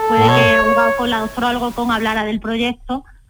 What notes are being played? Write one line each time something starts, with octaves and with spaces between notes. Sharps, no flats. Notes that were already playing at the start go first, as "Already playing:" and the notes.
Already playing: A4
C#5
C#5